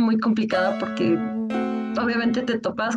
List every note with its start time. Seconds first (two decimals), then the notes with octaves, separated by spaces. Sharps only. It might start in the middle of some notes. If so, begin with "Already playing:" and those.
0.52 A3 C#5 E5 F#5
1.50 C4 F#4